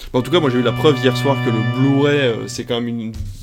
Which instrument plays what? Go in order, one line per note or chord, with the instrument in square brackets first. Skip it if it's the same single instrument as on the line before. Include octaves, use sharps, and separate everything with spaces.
[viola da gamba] B2 D5